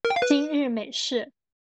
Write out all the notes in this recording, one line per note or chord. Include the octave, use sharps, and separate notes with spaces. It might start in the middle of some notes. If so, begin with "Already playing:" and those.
A#4
G5
F5
B4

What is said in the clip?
今日美式